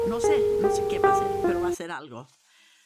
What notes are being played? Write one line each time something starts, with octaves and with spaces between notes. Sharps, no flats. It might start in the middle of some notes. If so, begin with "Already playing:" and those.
Already playing: A#4
G#4
G4
G4
F4